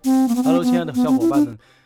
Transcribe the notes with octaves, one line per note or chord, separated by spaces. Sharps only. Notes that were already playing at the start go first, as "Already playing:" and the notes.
C4
A#3
B3
C4
B3
B3
C4
E4
D4